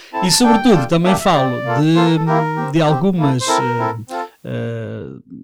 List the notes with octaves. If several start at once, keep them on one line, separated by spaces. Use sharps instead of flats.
C4 E4 A4 A5
A#5
A5
D4 A4 G5
D4 F4 A4
A#3 D4 G4 E5
E5
C4 G4 D5
A#3 F4 A4
A#3 F4 A4 C5
A#4
A4
A#3 E4 G4 A#4
C4 G4
C4 G4
A#3 E4 A4
C5
C4 E4 A4 A#4
C4 E4 A4
C4 F4 A4